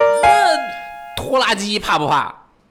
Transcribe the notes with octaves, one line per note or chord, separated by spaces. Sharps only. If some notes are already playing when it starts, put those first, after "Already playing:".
Already playing: A#4 D5
F5 G#5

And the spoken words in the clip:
那拖拉机怕不怕？